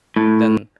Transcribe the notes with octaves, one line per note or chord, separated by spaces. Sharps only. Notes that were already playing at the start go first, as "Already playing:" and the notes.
A2